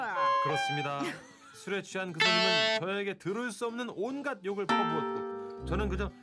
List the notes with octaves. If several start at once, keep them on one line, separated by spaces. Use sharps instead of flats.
C#5 C6
G5
A4 E5
A#3 G4 A4 A#5
C2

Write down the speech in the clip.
그렇습니다. 술에 취한 그 손님은 저에게 들을 수 없는 온갖 욕을 퍼부었고 저는 그저